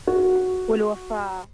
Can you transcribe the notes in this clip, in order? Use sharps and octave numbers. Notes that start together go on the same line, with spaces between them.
F#4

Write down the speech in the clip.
والوفاء.